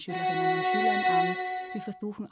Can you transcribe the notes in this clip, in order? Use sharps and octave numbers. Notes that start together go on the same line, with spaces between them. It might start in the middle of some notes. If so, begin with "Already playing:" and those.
F#4 B6